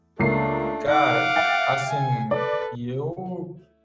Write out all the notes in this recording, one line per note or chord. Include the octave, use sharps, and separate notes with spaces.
C#2 A3 A#3 D4 C7
D#4 F5 F#5 D6
E5 G5 A6
G#5
A4 B4 D5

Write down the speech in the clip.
Cara, assim, e eu,